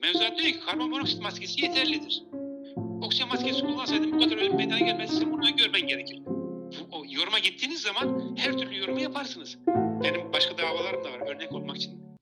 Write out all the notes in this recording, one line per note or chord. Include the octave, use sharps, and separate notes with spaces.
F4
E4
D#4
A2 F3 A3
F4
E4
D#4
D4
C#4
A2 F3 A3
B3
C4
C#4
D4
D4
D#4
D#4
E4
G4
C#3 F3 A3 F#4
F4
D#4
E4
D#4
D4
C#4
C#3 F3 G#3 C4
B2 F#3 A3 C4
C4
C4
F4
A2 E3 A3 F#4
B4
C5
C5
B4
C5
B4
C5
C#5
D3 F#3 A3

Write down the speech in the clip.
Mevzuat diyor ki karbon monoksit maskesi yeterlidir. Oksijen maskesi kullansaydın bu kadar ölüm meydana gelmezdi sen bunu öngörmen gerekirdi. Bu, o yoruma gittiğiniz zaman her türlü yorumu yaparsınız. Benim başka davalarım da var örnek olmak için